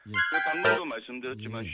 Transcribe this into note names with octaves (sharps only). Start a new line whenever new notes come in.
C6 F6 F#6 G#6
G5 B6
A2 A#4 G5 A5 B5 F6